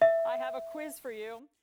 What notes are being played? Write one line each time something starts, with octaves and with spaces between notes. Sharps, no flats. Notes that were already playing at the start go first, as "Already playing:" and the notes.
E5